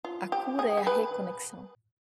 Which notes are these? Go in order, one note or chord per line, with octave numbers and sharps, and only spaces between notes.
F4
G4
G#4
G#4
B4